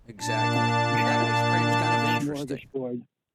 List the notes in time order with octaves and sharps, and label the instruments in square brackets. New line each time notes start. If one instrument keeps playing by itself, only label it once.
[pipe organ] A#2 D4 A5